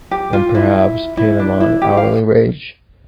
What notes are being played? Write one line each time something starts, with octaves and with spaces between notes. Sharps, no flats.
G4
F4
E4
E4
D4
E4
G4
F5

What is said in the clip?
and perhaps pay them on an hourly wage,